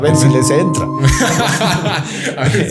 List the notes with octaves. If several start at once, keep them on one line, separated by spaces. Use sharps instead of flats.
C#3 C4 D#4 F#4 D#5 A5 C6